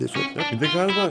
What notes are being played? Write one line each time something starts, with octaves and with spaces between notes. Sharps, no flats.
C#4
D4
F4
E4